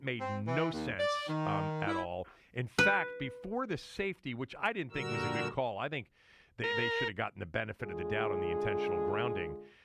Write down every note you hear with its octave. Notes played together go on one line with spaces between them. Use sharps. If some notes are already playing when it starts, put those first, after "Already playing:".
C4
E3
D#2
D5
D#3
E4
B4
A#2 D3 G3 F#4 A#4 E6
A#4
D3 G#3 F4 G#4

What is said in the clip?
made no sense um, at all. In fact, before the safety, which I didn't think was a good call, I think they, they should have gotten the benefit of the doubt on the intentional grounding.